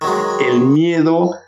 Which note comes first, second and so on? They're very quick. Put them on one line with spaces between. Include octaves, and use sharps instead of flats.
D#3 F#3 G#3